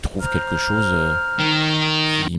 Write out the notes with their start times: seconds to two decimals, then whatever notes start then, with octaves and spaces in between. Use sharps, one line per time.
0.19 C5 A#5 F6
1.39 D#3